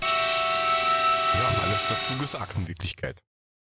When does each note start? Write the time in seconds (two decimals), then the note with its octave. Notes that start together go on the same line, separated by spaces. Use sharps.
0.02 F#4 G4 E5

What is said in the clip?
Ja, alles dazu gesagt in Wirklichkeit.